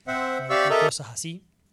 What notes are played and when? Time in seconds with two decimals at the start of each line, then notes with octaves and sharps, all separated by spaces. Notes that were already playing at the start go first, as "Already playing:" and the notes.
0.08 C4 C5 E5 F#5
0.50 G4 D5 E5 F5 C#6 E6
0.70 A4 A#4 D#5 E5 A#5